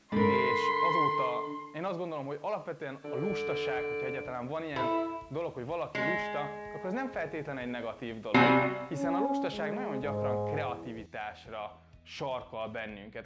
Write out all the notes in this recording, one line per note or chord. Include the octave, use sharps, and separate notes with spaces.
G2 D3 G#3 A#4 B5 C6
D3 D5
E4 A4
G#3
C3 G3 C4 F#4 F5 G#5
C#4
G#3
G#2
E2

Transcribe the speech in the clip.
és azóta én azt gondolom, hogy alapvetően a lustaság, hogyha egyáltalán van ilyen dolog, hogy valaki lusta, akkor ez nem feltétlenül egy negatív dolog, hiszen a lustaság nagyon gyakran kreativitásra sarkal bennünket.